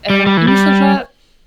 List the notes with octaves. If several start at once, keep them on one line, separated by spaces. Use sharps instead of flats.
G3
G3
E3
G3